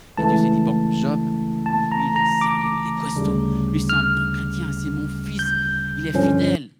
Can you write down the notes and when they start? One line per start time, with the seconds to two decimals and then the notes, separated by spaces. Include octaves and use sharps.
0.17 C#2 C#3 E3 A3 A5
1.66 A5
1.92 A#5
2.16 A#5
2.41 D6
3.16 D2 C#3 G3
3.89 F6
5.39 G6
6.14 G2 D3 F3 C#4